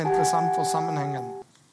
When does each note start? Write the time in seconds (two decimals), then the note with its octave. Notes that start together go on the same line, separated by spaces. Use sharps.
0.05 G4 F#5 G#5 A5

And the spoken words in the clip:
interessant for sammenhengen.